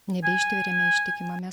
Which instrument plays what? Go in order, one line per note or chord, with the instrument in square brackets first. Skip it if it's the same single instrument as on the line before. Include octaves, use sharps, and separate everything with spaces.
[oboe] G#5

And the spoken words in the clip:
nebeištveriame ištikimame